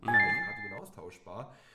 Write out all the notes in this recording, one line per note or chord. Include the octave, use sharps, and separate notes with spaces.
G#5
A6
C7